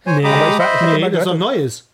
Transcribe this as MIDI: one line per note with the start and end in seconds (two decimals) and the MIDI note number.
0.07 0.18 72
0.07 0.18 73
0.07 0.18 80
0.24 0.58 56
0.24 0.58 67
0.24 0.58 82
0.24 0.58 83
0.24 0.58 86
0.24 0.58 87
0.59 0.95 72
0.59 0.95 75
0.59 0.95 76
0.59 0.95 83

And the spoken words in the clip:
Nee, Aber ich war- ich hatte nee mal das ist doch Neues.